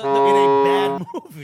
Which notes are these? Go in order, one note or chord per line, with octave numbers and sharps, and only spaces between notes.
C#3